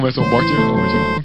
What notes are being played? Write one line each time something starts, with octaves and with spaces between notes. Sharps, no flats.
A1 C5
E3
A3
F#2 C5
A3